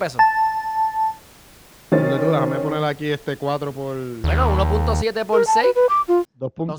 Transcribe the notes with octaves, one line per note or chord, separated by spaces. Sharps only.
A5
D#3 F#3 C#4 C5 A6
D#2
A#4
A5
B4
B4
D6
F4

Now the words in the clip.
pesos. Por de tú, déjame poner aquí este 4 por... Bueno, 1.7 por 6 2.